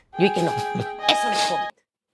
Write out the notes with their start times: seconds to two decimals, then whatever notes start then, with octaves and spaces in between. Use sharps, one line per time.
0.14 G#4 G5
1.00 D#5 G#5